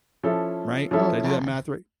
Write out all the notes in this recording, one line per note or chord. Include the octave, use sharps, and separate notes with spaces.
F3 C#4 E4 A4
F3 C#4 E4 A4